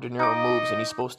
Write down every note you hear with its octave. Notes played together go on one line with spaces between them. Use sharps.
D#4 D#5 D6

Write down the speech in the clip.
De Niro moves and he's supposed